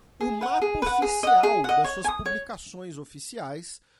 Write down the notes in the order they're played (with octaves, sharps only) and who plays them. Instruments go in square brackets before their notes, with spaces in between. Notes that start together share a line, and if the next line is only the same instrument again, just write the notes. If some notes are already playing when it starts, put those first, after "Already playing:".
[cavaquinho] G#4
B4 F#5
G#4
B4 F#5
G#4
D#5 F#5
G#4
D#5 F#5
C#5
G#5
D#6
C#5